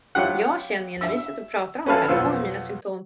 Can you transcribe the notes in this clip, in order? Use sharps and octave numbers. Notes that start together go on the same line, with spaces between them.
F#3 E4 F4 G4 F#5
E5 E6
C#4 A4 B4 E5 F5 A5
B1 F2 B3 F4 E6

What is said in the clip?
Jag känner ju när vi sitter och pratar om det här, då kommer mina symptom